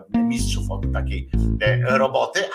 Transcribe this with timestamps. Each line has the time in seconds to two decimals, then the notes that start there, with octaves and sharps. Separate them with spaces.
0.14 A#3
0.39 G1
0.83 C2
1.33 A1
1.66 B2
1.90 A3